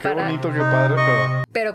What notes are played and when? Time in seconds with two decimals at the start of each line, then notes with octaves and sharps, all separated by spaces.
0.20 C3
0.59 D#4
0.97 D#5 C#6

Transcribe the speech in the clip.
sea, como Qué bonito, qué padre, pero... Pero